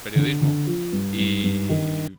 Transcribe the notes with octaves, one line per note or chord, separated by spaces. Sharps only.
D3
D3
F3
G2
G2
G2
D#3